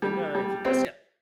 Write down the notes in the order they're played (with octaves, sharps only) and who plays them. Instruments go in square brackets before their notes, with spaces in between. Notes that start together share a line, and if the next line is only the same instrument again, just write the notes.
[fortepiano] G3
G3
C4